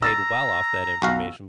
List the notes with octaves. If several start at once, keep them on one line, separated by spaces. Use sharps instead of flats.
A#5 E6 A6
B1 F#4 F5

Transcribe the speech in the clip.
paid well off that information,